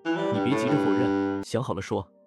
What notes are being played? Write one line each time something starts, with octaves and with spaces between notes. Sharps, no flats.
E3
G3
G2
A2
G2